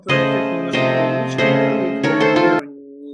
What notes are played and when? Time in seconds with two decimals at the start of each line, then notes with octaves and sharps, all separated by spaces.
0.09 C#3 A3 C5 D#5
0.73 C3 F3 A3 C5 D#5
1.38 C#3 A3 C5 D#5
2.03 D#3 A3 A#4 C#5
2.21 A4 C5
2.36 F4 A4